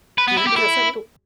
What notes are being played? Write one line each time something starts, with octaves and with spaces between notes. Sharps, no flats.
B4
B3
E4
G4
E4